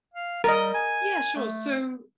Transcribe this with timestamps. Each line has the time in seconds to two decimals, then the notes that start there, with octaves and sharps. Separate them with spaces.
0.14 F5
0.44 G3 A#4 D#5
0.74 G#5
1.36 A3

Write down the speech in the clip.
Yeah, sure. So